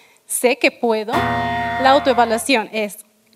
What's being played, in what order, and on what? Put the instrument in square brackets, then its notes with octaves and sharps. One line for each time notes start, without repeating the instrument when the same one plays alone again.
[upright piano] E2 A#2 B3 [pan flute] F5 [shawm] A#5